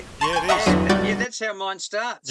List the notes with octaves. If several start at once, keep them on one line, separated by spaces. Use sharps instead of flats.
A5 C6 C#6
G#5 G6
D#5 E5 F#5 A#5 C#6
G1 E2 D3 F#3 D#7
B1 G3 F#4 D5 G6 A6